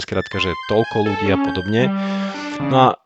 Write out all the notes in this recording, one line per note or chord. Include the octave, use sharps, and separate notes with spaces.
A6
C6
G6
G#5
A4
C#4
G6
G3
D4
C#3